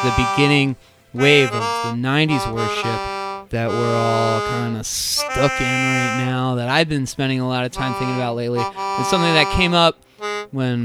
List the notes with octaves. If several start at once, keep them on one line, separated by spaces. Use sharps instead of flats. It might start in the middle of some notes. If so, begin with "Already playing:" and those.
Already playing: G3 G4
C4
G#3
A#3
G3
G#3
G#3
G3
G#3
D4
C4
G3
G3
G3
G#3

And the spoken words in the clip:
the beginning wave of the 90s worship that we're all kind of stuck in right now that I've been spending a lot of time thinking about lately. And something that came up when